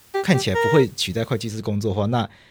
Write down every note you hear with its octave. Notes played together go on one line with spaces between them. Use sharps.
G4
G4
A#4